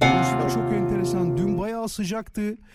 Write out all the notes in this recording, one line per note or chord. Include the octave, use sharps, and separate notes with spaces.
D#2 C3 F4 F5 F#5 G#5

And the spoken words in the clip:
burası da çok enteresan. Dün bayağı sıcaktı.